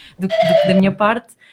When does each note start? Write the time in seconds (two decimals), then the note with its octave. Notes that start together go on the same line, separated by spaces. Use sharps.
0.31 E5
0.40 F5
0.44 E5
0.56 D5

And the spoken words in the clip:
Do, do, que da minha parte.